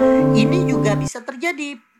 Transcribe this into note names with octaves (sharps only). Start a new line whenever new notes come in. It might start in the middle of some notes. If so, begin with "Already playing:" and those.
Already playing: A3 C4
D3
D3
D3